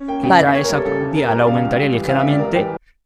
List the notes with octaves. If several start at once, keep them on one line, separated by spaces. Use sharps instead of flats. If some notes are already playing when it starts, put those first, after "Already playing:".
Already playing: C#4
A#3 G5
C#3 G5
E2 E5
A#3 C#5
A#4
G3
A4
C#3 A4
E2
A#3 A#4
A#4
G3
D5
C#3 F5
C#2
G3
E3
C#3 F5
E5
C#2
D5
G3 A#4
E3 G4